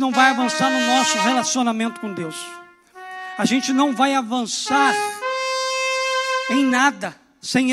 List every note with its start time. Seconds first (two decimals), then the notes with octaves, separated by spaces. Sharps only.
0.12 C#4
0.41 D#4
1.83 F4
2.96 F#4
4.67 G#4
5.23 C5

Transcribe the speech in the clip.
não vai avançar no nosso relacionamento com Deus. A gente não vai avançar em nada sem